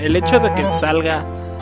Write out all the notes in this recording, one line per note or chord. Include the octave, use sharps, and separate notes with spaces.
E3
F#3
G3
E3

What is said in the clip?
El hecho de que salga